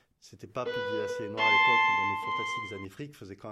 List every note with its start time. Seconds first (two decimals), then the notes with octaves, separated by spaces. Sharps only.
0.66 B4
1.37 A5 C6
2.23 C6